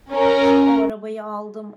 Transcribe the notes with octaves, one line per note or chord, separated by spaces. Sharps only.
C#4 A#4